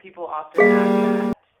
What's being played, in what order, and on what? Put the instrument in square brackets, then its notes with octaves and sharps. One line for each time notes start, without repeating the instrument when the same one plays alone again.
[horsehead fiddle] G3 A#3 [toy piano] G#4 F5